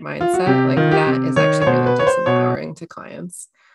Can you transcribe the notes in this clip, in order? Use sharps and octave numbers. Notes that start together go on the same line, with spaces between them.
F4
F#4
C3 G4
D#3 F4
G4
C3
D#3 C#5
C#5
B2 C5
B4
C#5
C5
B2 C#5